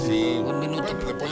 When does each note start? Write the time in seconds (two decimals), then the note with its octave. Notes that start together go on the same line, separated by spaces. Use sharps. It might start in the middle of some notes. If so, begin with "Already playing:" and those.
Already playing: B2 E3 C#4
0.21 G2
0.49 C#4
0.78 C#4
1.06 C#4